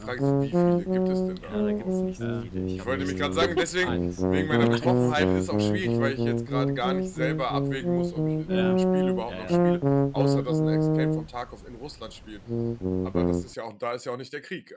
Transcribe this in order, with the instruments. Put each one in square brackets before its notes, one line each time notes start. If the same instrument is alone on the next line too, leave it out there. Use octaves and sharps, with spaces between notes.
[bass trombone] C#3
F3
F#3
G#3
F#3
A#2
F#2
F#2
F2
F#2
A#2
B2
F#2
G#2
A#2
A#2
C#3
F#3
D#3
C#3
F3
D#3
F#3
F3
C#3
C#3
D#3
A#2
F#2
F2